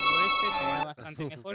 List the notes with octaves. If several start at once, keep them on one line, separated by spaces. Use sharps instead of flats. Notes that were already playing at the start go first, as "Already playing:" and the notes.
Already playing: C#6 E6
C#4 A5